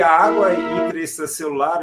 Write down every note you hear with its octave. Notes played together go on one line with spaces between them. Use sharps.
A#3 E4 A#4 E5